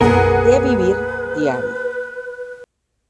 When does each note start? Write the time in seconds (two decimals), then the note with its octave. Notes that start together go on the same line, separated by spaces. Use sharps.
0.01 B1 F#2 A#3 B3 G#4 A#4 B4 F#5